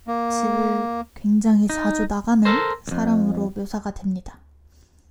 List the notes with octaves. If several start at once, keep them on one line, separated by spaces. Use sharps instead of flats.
A#3
D#4
A4 A#4 C5
C2 F2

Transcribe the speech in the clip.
집을 굉장히 자주 나가는 사람으로 묘사가 됩니다.